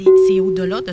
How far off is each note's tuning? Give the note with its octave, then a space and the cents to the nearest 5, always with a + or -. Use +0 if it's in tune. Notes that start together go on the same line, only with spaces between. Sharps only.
F#4 +30